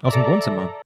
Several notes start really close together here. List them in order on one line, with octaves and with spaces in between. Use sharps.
D5 E5 A#5 A4